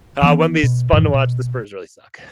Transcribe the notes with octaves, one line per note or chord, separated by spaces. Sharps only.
D#3 E3 G3 B3
B2
F#2 A2 D#3 E3
B2